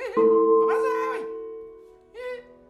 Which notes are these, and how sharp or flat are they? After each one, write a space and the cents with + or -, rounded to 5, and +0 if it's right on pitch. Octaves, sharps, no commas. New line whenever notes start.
E4 +0 A4 +25 C6 +0